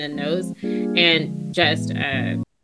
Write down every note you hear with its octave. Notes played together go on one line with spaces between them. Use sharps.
F3 G#3 C4
G3 A#3 D4 F4 G#4
D3 F3 G#3
A2 E3 G#3 B3
A2 F3 A#3 C#4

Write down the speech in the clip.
then those and just uh,